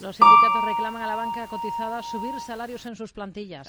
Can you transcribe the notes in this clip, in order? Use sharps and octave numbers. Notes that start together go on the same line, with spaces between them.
A#5 D6